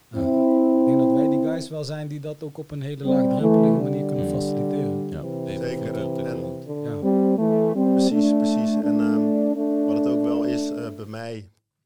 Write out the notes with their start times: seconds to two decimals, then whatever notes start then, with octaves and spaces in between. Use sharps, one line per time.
0.15 C4 E4
3.04 G3 C4
3.40 E3 A3
3.77 D3 G3
5.21 C3 E3
6.66 D3
7.02 G3 C4
7.38 E3 A3
7.74 G3 C4
8.10 A3 D4
8.82 A3 D4
9.55 A3 D4